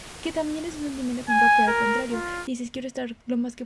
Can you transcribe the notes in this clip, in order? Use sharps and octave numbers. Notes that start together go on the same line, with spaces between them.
G#5
A#4
F4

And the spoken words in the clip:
que también es un sentimiento control, pero al contrario, dices, quiero estar lo más que